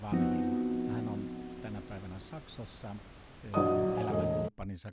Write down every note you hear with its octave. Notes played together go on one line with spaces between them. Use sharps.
F3 B3 C4 D#4 F#4
A#1 F#3 F#4 D5 D#5 D#6
G#5
E1 A3 D#5